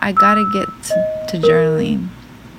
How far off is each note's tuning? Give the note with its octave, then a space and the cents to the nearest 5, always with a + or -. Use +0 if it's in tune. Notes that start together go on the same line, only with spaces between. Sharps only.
E6 -10
D#5 +10
A#4 +10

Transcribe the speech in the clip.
I got to get to journaling